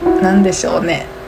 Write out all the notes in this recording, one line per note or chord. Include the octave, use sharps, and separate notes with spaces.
F4
E4 F#4